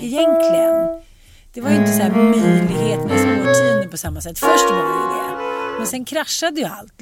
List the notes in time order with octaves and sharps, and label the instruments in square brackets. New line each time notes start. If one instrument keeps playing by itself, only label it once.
[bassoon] E4
[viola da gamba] A2 G#3
A3 A#3
F3 G#3
B2 D#3
G2 C4 A4
B2 C#5
[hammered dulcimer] C#4 F4 B4 [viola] A#4
[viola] F#4
A4 B4